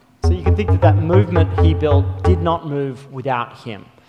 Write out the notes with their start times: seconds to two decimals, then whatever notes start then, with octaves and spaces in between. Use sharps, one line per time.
0.24 E2
0.46 F2
0.68 F#2
0.82 G#2
0.91 G2
1.13 G#2
1.36 F#2
1.58 F2
1.91 F#2
2.25 F2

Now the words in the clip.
So you can think that that movement he built did not move without him.